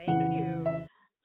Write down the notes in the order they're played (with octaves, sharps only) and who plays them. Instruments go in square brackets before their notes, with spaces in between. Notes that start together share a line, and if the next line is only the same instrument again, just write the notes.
[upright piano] F2 C#3 E3 F#5
E5